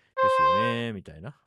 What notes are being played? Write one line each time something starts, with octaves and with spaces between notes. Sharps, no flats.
C5